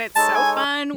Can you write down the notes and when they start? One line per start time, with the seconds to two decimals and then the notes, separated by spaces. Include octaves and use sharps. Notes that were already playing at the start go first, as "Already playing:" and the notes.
0.16 G#3 D#4 A4 C#5 A5
0.35 G#5